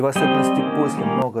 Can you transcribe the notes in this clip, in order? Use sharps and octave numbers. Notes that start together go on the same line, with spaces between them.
G3 C4 D#5 G5
D#3 A#3 C#4
G3 A#3 C#4